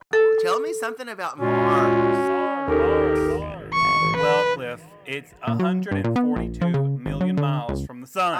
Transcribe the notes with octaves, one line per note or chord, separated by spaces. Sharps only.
A4
A#2 G#3 C#4 F4 F#4
D#2 D#4 G4 A4 A#4
C#6
B4
A#2
F#3
G2
A#2
B3
A#1
F3
C#3
G#1
F#3
D3
C#2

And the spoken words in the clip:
Oh, tell me something about mars Mars, Mars, Mars, Mars. Well, Cliff, it's 142 million miles from the sun.